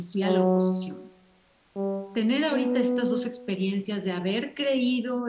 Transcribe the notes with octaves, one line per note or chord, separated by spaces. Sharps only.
F#3
G3
B3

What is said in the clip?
fui a la oposición tener ahorita estas dos experiencias de haber creído